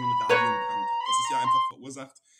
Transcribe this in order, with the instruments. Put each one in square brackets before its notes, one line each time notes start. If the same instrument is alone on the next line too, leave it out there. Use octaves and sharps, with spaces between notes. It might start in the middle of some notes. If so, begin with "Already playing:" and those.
Already playing: [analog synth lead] B5
[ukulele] B4 C#5 [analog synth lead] A#5
[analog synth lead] B5
C6
A#5
C6